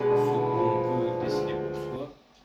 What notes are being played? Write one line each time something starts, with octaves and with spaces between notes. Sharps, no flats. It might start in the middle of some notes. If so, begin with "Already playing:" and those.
Already playing: B2 G#3 D4 G#4 B4
D3
E3
F3
D2 D3 G#3